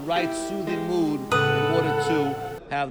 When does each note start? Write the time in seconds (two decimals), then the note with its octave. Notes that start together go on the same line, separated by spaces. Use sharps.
0.16 E4 G4
0.67 G#3 G4
1.31 A2 C#3 A4 B4 F#5 D#6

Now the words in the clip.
right soothing mood in order to have